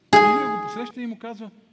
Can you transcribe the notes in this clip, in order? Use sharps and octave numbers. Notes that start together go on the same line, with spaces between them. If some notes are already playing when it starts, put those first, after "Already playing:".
G#4 G#5